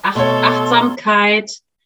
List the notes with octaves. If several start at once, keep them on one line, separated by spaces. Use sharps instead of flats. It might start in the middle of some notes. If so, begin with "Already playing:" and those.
B2 A3 A4 C#5 C6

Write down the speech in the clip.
Ach, Achtsamkeit,